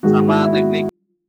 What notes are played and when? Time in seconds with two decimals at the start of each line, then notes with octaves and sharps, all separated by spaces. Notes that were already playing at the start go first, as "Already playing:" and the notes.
0.03 G#2 D#3 G#3 F#4
0.28 E4
0.45 E4
0.53 F#4